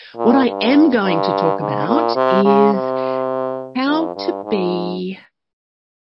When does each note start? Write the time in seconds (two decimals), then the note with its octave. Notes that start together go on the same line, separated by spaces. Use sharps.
0.16 A#2
0.45 G2
1.02 G2
1.59 G#2
1.87 A#2
2.15 C3
2.45 C#3
2.73 C3
3.87 F2
4.16 G2
4.44 G#2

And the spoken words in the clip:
What I am going to talk about is how to be